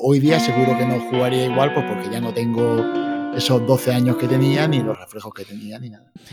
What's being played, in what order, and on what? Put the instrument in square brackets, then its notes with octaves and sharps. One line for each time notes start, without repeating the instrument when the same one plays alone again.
[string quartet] A#3 F4
[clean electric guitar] B3 A4
F#3 B3
[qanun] A#5
D4
F4
D4
B3
B5
D4
E4
F#3
C#3